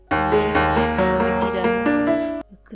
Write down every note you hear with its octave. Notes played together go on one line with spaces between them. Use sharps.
D#2
G#3
D#2
A#3
F#3
A#3
A#3
A#3
D4
E4